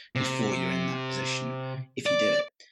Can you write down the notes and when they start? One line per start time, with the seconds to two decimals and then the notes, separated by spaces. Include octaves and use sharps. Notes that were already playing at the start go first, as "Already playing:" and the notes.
0.15 C3
2.06 D5